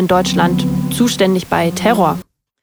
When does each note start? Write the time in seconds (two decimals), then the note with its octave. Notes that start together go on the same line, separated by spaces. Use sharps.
0.12 D2 F3 F#3 B3 C4
1.53 F#2 F3 F#3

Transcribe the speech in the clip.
in Deutschland, zuständig bei Terror.